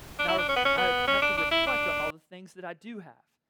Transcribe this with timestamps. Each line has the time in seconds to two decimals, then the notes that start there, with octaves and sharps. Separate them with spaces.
0.19 D4
0.28 E4
0.38 D4
0.48 C#4
0.56 B3
0.65 C#4
0.77 B3
1.07 C#4
1.22 D4
1.37 D4
1.51 E4
1.67 D4